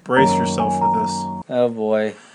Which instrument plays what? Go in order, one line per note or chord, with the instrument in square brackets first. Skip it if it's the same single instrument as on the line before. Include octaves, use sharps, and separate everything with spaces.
[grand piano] F#2 D#3 A#3 C#4 [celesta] A#5
[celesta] G#5
A#5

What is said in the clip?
Brace yourself for this. Oh boy.